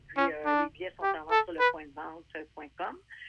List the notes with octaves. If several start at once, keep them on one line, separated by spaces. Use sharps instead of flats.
C#4
D4
G4
A4
B4